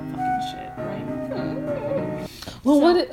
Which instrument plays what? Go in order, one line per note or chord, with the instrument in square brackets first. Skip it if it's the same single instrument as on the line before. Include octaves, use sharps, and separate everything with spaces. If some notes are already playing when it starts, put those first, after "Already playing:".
Already playing: [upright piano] C3 D#3
[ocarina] F#5
[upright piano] A#2 D3 [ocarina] D#5
[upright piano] A#2
[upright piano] C3 [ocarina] D#5
[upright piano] C3 D#3
[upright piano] A#2 D3 [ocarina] D5
[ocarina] D5
[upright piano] D#3
[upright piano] D3 F#3 [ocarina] D#5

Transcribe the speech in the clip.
fucking shit, right? Well, So- what?